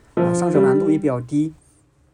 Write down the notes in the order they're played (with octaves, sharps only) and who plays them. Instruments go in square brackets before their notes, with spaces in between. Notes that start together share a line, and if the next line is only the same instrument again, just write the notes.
[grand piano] F3
G3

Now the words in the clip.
啊，上手难度也比较低